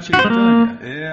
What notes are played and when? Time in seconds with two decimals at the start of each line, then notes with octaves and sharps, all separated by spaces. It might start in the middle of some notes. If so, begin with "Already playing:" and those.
0.13 F#4
0.19 C5
0.24 G#3
0.30 A#3